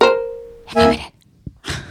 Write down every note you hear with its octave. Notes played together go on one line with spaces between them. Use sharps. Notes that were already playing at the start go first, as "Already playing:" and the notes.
A#4 C5
A#3 E5 G#5